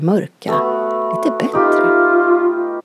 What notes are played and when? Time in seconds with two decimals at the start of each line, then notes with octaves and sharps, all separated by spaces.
0.48 A3 B3 F#4
1.53 D#4 F4 G4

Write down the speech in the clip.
mörka lite bättre.